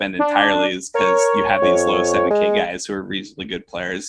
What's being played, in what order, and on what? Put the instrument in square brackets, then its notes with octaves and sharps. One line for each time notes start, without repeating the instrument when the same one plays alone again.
[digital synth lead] D4
[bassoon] A#4 [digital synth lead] C#5
[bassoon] F2
G#3